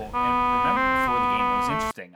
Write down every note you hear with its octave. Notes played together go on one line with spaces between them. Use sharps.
B3
C4
B3
B3
A3